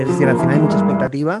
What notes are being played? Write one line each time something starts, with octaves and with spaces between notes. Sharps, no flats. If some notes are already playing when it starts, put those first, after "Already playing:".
Already playing: C#3
F3
A#3
E3
G#3
G2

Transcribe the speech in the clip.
Es decir, al final hay mucha expectativa.